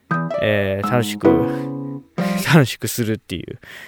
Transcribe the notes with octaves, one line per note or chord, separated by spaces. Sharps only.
E2 E3 D#6 G6
D5 E5
G#2 E6
C#3 B3 E4 B4 C5
F3 G3 F4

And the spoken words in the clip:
えー、楽しく楽しくするっていう